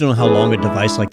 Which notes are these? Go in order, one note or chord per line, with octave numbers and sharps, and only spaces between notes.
E3 B3 D4 G#4
G#3 D4 E4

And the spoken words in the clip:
don't know how long a device like